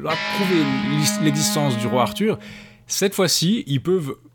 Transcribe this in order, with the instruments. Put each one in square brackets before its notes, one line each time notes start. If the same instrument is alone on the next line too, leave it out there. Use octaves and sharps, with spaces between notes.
[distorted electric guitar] G#3 B5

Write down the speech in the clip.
prouvé l'existence du roi Arthur. Cette fois-ci, ils peuvent